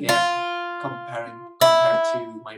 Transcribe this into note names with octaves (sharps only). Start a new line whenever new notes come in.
F4
E4